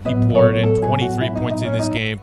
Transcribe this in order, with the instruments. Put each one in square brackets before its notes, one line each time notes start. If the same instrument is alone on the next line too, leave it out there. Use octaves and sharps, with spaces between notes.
[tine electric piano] A2 F#3 B3 [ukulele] B4 D#5
[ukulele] A4 C#5
A4
G#4
F#4
E4
D#4
D#4
C#4
D#4